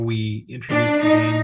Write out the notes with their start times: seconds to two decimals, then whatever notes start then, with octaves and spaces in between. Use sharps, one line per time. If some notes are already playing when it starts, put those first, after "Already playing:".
0.71 D4
1.03 D#4